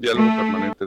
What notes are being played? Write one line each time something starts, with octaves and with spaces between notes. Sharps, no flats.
A3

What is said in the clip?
diálogo permanente